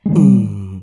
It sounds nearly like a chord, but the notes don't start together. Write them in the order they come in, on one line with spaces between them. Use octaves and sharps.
G#3 D#3 G3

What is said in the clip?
嗯。